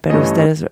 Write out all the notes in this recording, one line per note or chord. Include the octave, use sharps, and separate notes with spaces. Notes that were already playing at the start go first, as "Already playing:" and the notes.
G2 E3 A3 C#4 D#5
D#5